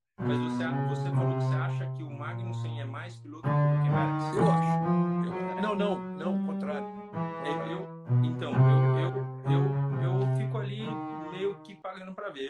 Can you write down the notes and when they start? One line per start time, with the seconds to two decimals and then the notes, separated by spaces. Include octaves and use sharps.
0.20 B2
0.67 C#3
1.13 C3
2.05 A#2
3.43 D3
3.90 D#3
4.37 E3
4.82 F3
5.28 F#3
5.74 F#3
6.21 G3
6.67 G#3
7.13 E3
8.05 B2
8.52 C3
9.44 C#3
9.90 C3
10.82 D#3